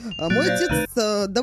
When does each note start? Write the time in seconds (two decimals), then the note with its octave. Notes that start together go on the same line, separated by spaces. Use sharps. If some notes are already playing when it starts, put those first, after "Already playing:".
0.11 F7
0.30 A#2 F#3 F#6 A6 D7
0.45 C5 D5 F5 G6
0.69 C#2 C3 D#3 A3 D#4 B4 D#7